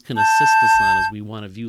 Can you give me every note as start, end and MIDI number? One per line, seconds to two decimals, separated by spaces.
0.16 1.06 81
0.16 1.06 91